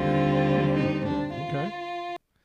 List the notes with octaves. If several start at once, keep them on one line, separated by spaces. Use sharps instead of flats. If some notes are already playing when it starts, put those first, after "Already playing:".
Already playing: D#2 D3 G3 C4 F4
D#4
D4
F4